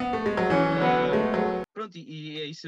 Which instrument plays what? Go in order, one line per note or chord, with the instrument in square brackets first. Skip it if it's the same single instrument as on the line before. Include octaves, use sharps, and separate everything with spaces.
[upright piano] B3
A3
G#3
F#3
[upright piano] E3 [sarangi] C#4
[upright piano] F#3 [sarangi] B3
[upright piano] G#3 [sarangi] A3
[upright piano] F#3